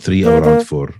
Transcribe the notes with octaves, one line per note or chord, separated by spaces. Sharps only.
A#3
A#3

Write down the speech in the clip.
3 أو round 4